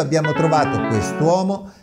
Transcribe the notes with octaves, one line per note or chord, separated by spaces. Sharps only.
B4
C#4 A4
C#3
G4
A3
E4
F#4
F#3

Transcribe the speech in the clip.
abbiamo trovato quest'uomo